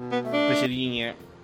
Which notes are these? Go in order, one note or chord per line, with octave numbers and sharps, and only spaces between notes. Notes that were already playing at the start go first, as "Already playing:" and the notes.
Already playing: B2
B3
A3
D4